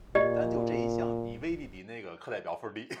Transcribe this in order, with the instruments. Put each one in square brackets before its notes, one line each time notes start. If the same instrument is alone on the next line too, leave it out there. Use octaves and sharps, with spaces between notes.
[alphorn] A#2 [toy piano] G4 D5 D#5